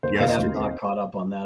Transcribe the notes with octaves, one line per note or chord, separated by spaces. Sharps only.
D#2 C5
D#2 F5
D#5
D#2
C4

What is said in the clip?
Yes. I have not caught up on that.